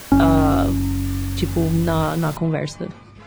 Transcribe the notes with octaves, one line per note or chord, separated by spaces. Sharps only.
F#1 C#4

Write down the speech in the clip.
uh, tipo, na, na conversa.